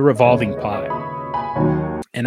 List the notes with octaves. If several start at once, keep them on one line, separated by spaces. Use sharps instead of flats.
D#5
D#2 C#3 G#3 B3 C#5 E5
C#5
B4 D#5
C#5 E5
B5 D#6
G#5 B5
D#2 D#3 F#3 C#5